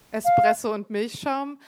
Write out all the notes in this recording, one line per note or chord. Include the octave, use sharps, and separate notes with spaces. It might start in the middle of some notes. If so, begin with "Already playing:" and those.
F5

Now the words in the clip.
Espresso und Milchschaum?